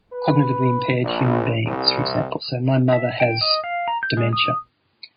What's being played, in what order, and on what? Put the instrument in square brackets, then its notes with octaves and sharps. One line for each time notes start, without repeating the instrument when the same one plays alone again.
[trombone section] B4
A#1
C2
[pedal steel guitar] E5
G5
D#5
F5
A#5
G6
G#3
D#6